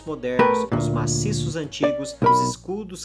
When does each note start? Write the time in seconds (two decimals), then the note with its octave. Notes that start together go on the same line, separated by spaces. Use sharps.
0.39 A3 G4 A#4 B4
0.72 D2 A#2
1.84 D5
2.22 B1 A#4 B5